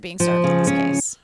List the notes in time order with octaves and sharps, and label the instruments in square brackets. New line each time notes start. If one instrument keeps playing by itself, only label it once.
[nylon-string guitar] F3
C#3
C#4